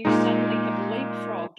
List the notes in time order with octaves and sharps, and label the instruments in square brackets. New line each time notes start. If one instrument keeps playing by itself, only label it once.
[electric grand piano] A#2 G#3 D#4